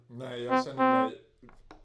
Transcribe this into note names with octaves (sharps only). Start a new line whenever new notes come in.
C4
C4